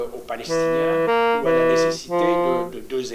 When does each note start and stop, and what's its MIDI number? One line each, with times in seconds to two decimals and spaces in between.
0.49 1.06 52
1.07 1.37 58
1.45 1.89 52
2.10 2.65 53